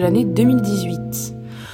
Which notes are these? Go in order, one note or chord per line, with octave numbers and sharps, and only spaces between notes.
B2 G#3 A#3 E4 B4
A3 F5